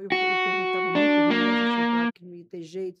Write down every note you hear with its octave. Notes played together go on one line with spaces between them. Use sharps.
F#4
D4
A#3